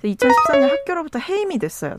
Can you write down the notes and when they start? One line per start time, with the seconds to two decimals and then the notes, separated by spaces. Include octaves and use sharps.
0.22 B4
0.30 A#5
0.38 D#6
0.45 E5
0.53 C#5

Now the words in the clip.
2014년 학교로부터 해임이 됐어요.